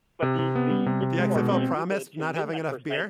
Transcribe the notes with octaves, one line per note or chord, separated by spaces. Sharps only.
C3
C3
B3
G3
C3
C3
G#3
B2
C4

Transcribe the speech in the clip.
But the the, the XFL promised not having enough beer.